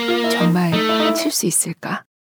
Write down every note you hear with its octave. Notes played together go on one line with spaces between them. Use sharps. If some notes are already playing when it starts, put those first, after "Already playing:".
Already playing: A#3
F4
E4
D#4
A3 D#4
E4
D#4
E4